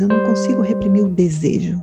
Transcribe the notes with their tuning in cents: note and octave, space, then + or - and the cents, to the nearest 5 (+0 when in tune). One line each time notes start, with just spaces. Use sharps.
G3 +15 C5 +0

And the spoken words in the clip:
eu não consigo reprimir o desejo.